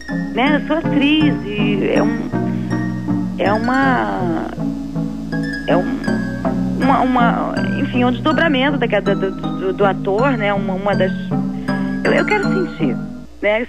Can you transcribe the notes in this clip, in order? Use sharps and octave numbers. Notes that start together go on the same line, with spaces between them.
A#6
F3 G#3 C#4 A6
F3 G#3 C#4 G#6
C#3 F3 A#3 D4
C#3 F3 A#3 D4 A6
D#3 G#3 B3 D4
D#3 G#3 B3 D4 A#6
B2 F#3 A#3 D#4
B2 F#3 A#3 D#4 A#6
A#2 F#3 A#3 D4
A#2 F#3 A#3 D4 A6
G#6
F#6
F#6
C3 F3 A#3 G6
C3 F3 A#3
E3 A3 C#4
E3 A3 C#4
E3 A3 C#4 G#6
A6
G#6
E3 A3 C#4
G#6
B2 F#3 A3 C4 G6
B2 F#3 A3 C4
F3 A#3 C#4 G#6
F3 A#3 C#4
B2 G3 B3 G6
B2 G3 B3
D#3 F#3 B3 F#6
D#3 F#3 B3
E3 G#3 C4 D#4 E6
E3 G#3 C4 D#4 D#6
D#3 G#3 C4
D#3 G#3 C4 F6
C#3 F#3 A3
C#3 F#3 A3 G6
D3 G3 C4
D3 G3 C4 G#6
E3 A3 D4 G6
F6
F#6
E3 A3 D4 F6
D#3 G#3 B3